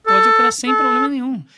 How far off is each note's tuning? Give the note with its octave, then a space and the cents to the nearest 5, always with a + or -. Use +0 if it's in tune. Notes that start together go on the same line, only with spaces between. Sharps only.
A4 +15
A4 -25